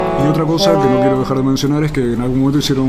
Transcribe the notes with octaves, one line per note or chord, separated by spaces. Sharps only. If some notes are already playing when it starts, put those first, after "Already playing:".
Already playing: A2 E3 F#3
G3